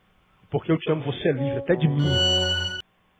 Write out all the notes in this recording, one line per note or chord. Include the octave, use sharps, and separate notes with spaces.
C#4
B2
F2 F#3 F#6